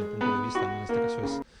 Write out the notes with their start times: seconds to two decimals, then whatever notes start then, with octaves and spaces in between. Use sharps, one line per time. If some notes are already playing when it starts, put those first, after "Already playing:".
Already playing: G#3
0.21 B3
0.55 F#4
0.89 A#3
1.23 C#3